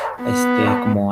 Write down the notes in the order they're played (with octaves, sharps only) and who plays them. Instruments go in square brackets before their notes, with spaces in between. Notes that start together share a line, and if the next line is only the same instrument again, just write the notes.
[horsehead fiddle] B3